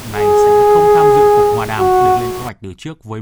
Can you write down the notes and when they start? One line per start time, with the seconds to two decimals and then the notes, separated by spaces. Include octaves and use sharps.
0.16 G#4
1.79 F#4